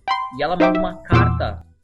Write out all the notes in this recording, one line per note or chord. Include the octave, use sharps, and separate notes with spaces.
G5 B5 C6
D#4 C5 E5 G5 D6
E5
E2 A#2 F#5 C6 D6 E6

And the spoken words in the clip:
E ela manda uma carta